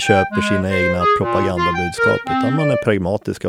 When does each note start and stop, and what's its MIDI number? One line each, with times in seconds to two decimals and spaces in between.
0.02 0.23 79
0.31 0.57 56
0.70 0.92 72
1.00 1.14 68
1.19 1.46 46
1.55 1.68 65
1.74 1.88 79
1.97 2.17 70
2.26 2.52 60
2.57 2.78 74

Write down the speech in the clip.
köper sina egna propagandabudskap utan man är pragmatiska